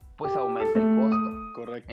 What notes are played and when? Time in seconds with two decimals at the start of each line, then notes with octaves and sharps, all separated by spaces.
0.24 G4
0.60 A4
0.75 A3
1.12 D#6